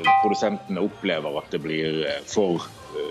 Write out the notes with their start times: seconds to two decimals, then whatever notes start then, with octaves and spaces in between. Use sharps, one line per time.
0.04 G5 C6 D#6 B6 D#7 G7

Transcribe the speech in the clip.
produsentene opplever at det blir for